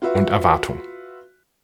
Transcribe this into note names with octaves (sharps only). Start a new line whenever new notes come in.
F4 F#4 B4 E5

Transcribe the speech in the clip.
und Erwartung.